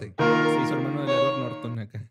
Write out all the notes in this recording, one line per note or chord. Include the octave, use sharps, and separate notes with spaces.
D#3 A#3 F4 A#4
C#5